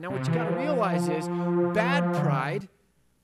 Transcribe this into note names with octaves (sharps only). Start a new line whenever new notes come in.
C3
E3
F3
F3
D3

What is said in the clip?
Now, what you got to realize is bad pride